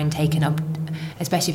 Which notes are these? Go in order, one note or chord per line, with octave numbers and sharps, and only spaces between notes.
D#3
E3
D#3